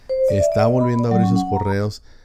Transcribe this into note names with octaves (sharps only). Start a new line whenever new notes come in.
C5
D5
E5
D5
D#5
B5
D5
F#3
C#4
F#5
A#5